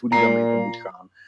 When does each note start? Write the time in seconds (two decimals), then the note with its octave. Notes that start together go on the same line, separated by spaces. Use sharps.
0.12 A#2 A#5 C7